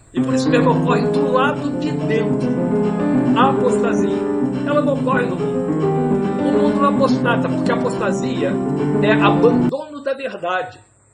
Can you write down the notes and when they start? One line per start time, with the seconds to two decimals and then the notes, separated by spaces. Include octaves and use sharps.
0.17 C3
0.31 C4
0.46 D#3
0.60 F3
0.73 F3
0.88 G#3
1.02 G#3
1.16 G#4
1.30 D4
1.44 C3
1.58 D4
1.73 F3
1.87 D3
2.01 D#4
2.15 G#3
2.29 C3
2.43 B3
2.57 F3
2.71 G#3
2.85 G#4
3.00 D4
3.14 C3
3.28 C3
3.42 G3
3.56 G#3
3.71 G#3
3.84 D4
3.99 G3
4.13 G#4
4.26 D4
4.41 C3
4.55 D4
4.69 D#3
4.83 C3
4.98 C3
5.12 G3
5.26 F3
5.40 G#4
5.54 C4
5.68 D#3
5.82 G4
5.97 B3
6.11 G3
6.25 G3
6.39 D4
6.53 G#3
6.67 G#3
6.81 D4
6.95 C3
7.09 C3
7.24 F3
7.37 C3
7.52 D#4
7.66 G3
7.80 C3
7.94 F4
8.09 G3
8.23 C3
8.37 F4
8.51 G3
8.65 D3
8.79 D3
8.93 G#3
9.07 D3
9.21 F4
9.35 F3
9.50 B2